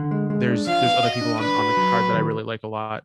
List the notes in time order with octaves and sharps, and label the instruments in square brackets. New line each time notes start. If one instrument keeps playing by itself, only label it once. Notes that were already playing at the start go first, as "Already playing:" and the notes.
Already playing: [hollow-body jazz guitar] D3
G#3
G#3
D4
[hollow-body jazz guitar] F3 [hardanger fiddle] F5
[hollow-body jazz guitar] B3
[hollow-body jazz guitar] F#4 [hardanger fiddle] D#5
[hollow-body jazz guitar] D4
[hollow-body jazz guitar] D4 [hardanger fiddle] B4
[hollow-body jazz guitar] F#4
F#3
F#4
D#3